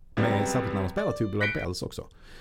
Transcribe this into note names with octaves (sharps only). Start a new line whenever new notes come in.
C#2 C3 F#3 G3 B3
D5
F#6 A#6 B6 C#7 D7 G7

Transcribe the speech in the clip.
Med, särskilt när de spelar Tubular Bells också.